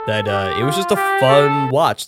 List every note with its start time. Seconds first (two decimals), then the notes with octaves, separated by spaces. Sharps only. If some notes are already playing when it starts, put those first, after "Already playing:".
Already playing: A4
0.27 G4
0.61 F4
0.96 G4
1.29 A4